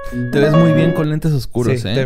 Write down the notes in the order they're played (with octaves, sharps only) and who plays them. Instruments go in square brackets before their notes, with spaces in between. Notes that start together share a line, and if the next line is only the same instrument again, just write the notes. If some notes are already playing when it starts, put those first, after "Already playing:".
Already playing: [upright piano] C#5
[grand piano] B2
G#3 D#4
[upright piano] D#5
[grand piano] A#2 [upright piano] C#5
[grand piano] F#3 C#4 F4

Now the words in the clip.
Te ves muy bien con lentes oscuros, Sí, ¿eh?